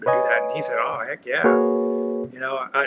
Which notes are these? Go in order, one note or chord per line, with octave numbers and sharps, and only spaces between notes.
B4 C#5 D#5 G#5
A#3 F#4 G#4 B4 C#5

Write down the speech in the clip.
to do that, and he said, "Oh heck yeah!" You know, I,